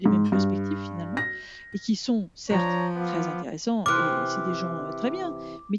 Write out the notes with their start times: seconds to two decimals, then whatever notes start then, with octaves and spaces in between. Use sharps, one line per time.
0.06 G#2
0.32 G2
1.17 A#6
2.49 F3 D4 C#5 A#5
2.96 B3 F4 D6
3.86 C3 E3 D6 F6 F#6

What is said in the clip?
perspectives finalement et qui sont certes très intéressants et c'est des gens, très bien, mais